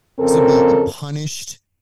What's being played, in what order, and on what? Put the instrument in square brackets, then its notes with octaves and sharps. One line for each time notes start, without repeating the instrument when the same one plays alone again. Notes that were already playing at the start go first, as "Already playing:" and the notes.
[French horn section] F2 C#3 C4 A4 A#4